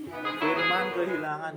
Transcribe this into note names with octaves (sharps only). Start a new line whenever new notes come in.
E3 B3
G#2 G#4
F#3 B3 E4
G#2 G#4
F#3 B3
F#2
E3 G#3 B3